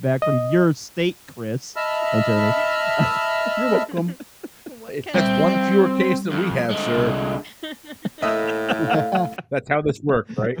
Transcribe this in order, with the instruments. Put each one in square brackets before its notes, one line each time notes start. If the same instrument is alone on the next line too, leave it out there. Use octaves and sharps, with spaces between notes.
[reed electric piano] D#5
[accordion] D#5 E5 A5 B5 E6 F6
[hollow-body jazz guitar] G3 E5 [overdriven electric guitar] C4
[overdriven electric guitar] F2
D3 G#3
[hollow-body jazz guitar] C2
[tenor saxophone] A2 [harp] A3 A#3 E4 [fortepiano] D#5 E5 D#6
[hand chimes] F5